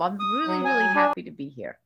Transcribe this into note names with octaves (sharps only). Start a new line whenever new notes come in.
D#6
F#3
G#5
D4